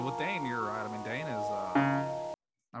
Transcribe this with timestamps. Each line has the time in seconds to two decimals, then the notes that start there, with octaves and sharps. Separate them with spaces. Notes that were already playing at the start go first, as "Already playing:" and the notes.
Already playing: F3 C#4 A#4
0.09 A#3
0.26 A#3
0.43 B3
0.60 F#4
0.76 B3
0.92 D#4
1.10 G#3
1.25 G#3
1.42 A#4
1.59 D#4
1.75 C#3 D#4
1.92 F3
2.09 D#4